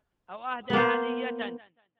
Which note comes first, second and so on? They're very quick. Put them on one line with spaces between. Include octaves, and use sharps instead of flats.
B3 A#3 C5